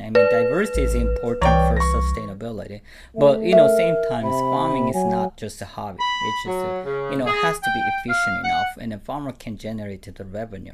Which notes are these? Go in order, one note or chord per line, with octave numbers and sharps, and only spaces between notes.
B4 D5
A1
C2 E3 C#5 D5 G5 A#5
C#6 A#6
A3 E5
A#4 E5
C3 B5
F#3 G#5
B5
F#3
C#3
G#4
G5
F5
F#5